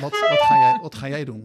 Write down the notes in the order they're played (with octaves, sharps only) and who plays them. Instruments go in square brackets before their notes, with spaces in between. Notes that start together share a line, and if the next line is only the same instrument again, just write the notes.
[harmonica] G#4
E5
D5
A5